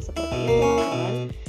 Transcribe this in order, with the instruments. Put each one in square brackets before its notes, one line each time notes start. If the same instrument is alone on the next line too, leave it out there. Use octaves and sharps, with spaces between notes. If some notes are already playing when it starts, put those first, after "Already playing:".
[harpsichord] E4
B2
A#3
C#4
E4
B2